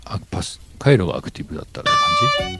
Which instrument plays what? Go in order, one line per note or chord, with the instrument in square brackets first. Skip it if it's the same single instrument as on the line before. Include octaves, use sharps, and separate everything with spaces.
[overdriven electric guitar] D5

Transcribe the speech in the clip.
パス回路がアクティブだったらって感じ？か